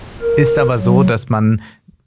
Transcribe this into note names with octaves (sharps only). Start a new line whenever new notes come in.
A#4
F#3